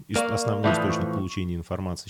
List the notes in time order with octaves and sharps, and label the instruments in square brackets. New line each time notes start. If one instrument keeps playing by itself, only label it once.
[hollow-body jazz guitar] A#3 [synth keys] D5 F5 C#6
[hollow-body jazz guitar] A2 E3 F3 [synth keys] D5 E5 D#6
[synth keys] C#6